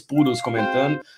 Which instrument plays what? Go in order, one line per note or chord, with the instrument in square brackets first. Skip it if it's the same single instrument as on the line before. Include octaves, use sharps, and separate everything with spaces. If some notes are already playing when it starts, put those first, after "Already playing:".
[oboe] F5
[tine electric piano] C4 F#4 G#4 [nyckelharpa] C5 [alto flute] G5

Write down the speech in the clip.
puros comentando,